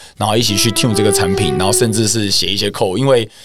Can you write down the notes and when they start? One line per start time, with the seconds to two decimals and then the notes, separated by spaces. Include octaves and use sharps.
0.48 E4
0.91 G4
1.34 F#4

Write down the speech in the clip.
然后一起去 tune 这个产品，然后甚至是写一些 code，因为